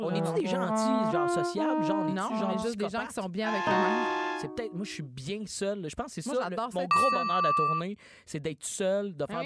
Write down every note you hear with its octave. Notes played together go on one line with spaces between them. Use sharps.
E3
F#3
A3
F4
D#4
A3
F4 G#5 A5
D#4 F#4
D6